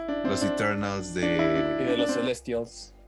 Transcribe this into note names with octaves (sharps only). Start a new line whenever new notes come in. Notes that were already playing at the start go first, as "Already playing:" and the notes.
Already playing: E4
D4
C4
D4
D4
E4
D4
D4
D4
C4